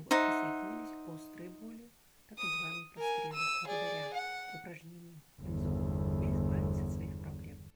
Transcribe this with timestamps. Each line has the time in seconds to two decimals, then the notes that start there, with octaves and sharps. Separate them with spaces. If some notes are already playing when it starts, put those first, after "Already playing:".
0.11 D#4 C5 E5 F#5
2.39 D#6
2.97 A#4 G#5
3.34 E6 D#7
3.68 G#4 D5
4.14 F#5
5.42 G1 E2